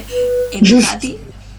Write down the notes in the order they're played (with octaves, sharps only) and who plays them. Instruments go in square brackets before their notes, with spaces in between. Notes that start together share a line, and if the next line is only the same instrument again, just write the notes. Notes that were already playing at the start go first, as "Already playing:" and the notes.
[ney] B4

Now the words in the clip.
en Ducati